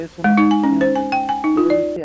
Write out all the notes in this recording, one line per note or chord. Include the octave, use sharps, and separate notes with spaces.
G#3
D#4
G#5
C#4
C5
G#5
G5
G#5
D#4
F4
D5